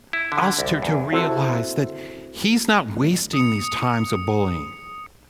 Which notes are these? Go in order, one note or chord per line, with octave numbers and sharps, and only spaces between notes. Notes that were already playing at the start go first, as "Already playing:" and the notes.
E4
D3
C2
E2
C4 E4 F#4 A4 C5
D#6 C#7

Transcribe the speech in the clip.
us to, to realize that He's not wasting these times of bullying.